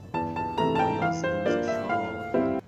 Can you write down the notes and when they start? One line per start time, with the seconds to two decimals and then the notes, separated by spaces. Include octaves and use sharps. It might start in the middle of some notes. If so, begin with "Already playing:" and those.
0.14 E2 A5
0.36 A5
0.58 C3 E3 A3 A#5
0.75 A5
0.79 G5
1.01 E3 F5
1.24 C5
1.46 A#3 D4 F4 D5
1.68 E5
1.89 A2 F5
2.34 G3 C4 E4